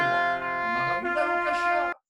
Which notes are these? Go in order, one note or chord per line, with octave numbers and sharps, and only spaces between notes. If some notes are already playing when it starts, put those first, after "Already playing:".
Already playing: C3 F3 F4
F4
F4